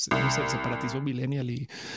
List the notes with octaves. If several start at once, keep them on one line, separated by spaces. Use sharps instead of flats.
C2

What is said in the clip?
no sé, el separatismo millennial y